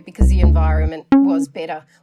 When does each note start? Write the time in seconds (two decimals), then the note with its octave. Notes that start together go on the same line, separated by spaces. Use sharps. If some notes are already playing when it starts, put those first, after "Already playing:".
0.21 C2
0.43 D2
1.12 C#4